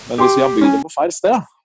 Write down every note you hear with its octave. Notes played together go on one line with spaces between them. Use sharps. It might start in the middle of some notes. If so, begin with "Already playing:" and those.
G4 G5 C6 D6
C#4 G#5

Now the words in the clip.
Men hvis vi har bygd dem på feil sted,